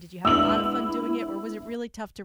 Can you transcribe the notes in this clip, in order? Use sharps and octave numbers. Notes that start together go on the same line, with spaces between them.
G#3 B3 D4 E4 E5 E6 F#7